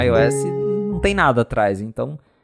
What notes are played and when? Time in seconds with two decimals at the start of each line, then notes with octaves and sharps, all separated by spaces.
0.15 C#3 G#4
0.92 B1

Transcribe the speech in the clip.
iOS não tem nada atrás, então